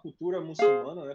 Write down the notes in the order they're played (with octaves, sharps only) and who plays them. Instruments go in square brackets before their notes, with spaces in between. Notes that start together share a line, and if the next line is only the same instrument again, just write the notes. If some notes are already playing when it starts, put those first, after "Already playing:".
[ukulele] F5
G#4
C5